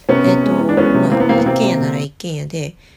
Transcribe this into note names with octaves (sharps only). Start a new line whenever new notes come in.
C3 B3 C#4
C3
G#3
E3
D4
G#3 B3 C#4
C3
E3 A#3 C4
B3
C3 A#3 C4
B3
C3 A#3 C4
C3
C3